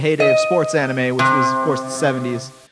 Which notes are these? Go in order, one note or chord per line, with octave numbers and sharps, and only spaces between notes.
D#5
C3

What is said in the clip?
heyday of sports anime, which was, of course, the 70s